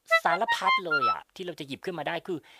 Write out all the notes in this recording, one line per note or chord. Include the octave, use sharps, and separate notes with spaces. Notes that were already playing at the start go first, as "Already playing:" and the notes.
E5
F5
A#5
C6
F6
E6